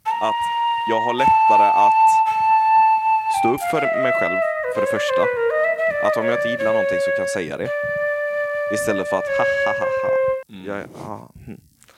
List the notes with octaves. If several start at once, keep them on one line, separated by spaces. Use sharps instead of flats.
A5
A#5
A5
A5
G5
F5
F5
E5
D#5
E5
D#5
B4
C5
C#5
D5
C5
B4
A#4
D#5
E5
E5
D5
D#5
D5
C#5
D5
C#5
D5
C#5
C5